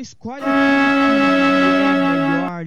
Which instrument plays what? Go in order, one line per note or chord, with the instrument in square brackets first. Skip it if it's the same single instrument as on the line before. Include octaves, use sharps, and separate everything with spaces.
[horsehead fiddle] C#4 E5